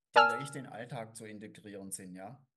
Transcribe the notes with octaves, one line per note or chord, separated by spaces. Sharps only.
A#4 D5 G#5 A5 E6 F6